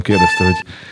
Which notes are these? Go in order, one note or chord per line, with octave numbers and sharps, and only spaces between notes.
A5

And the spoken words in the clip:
kérdezte, hogy